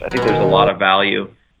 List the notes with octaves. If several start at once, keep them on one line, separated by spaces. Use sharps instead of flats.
F#3
B2
G#3
D#3